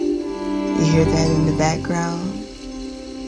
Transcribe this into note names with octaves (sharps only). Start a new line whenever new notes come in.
G3 D4 E4
F#1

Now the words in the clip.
You hear that in the background?